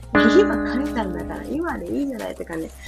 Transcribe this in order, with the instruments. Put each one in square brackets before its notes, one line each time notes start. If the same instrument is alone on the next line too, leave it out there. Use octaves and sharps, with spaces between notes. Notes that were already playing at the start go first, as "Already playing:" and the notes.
[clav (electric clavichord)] G#3 D4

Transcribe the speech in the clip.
今書いたんだから今でいいじゃないとかね、